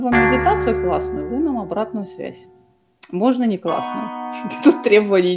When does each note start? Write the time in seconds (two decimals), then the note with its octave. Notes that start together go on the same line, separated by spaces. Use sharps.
0.12 D2 G#3 A#3 D4 F#4 F5 F#5 A5
3.68 B3 D#4 F#5 C#6